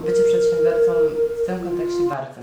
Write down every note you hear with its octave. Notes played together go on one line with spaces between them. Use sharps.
A#4
F4